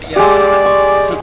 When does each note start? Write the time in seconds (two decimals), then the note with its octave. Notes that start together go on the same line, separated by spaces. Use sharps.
0.16 G#3 G4 D5
0.65 C#6